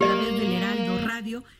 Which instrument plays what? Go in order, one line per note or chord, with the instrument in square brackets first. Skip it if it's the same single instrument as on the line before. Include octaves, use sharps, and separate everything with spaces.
[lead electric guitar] A#3 [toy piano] G4 D#5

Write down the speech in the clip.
través del Heraldo Radio.